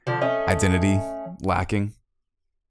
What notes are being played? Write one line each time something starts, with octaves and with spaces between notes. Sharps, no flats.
D3 F3 D4
A3 C#4 D#5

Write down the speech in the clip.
identity lacking.